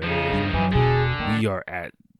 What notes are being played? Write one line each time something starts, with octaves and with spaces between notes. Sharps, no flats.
C#3 F3 D#4
G2
F#2 E3
E1 B2 D3 G#4
D#3 A#3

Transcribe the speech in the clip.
areas, like we are at